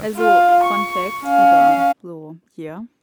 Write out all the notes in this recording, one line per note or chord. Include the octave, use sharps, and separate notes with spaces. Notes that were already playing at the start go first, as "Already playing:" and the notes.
F4 F5
C#6
C#4 F5